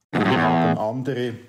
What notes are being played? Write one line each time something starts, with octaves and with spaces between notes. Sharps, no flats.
E2
G#2
F#2
C3
E2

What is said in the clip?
Wir haben andere